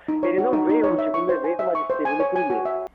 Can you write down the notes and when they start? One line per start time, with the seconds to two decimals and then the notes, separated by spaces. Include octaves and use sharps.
0.08 D#4
0.23 C#5
0.38 F#4
0.53 D#4
0.69 D#4
0.84 C#5
0.99 E5
1.14 C#6
1.29 C5
1.44 G#5
1.59 E5
1.75 C#6
1.90 C5
2.05 G#5
2.20 C#5
2.36 G#5
2.50 F#4
2.65 E5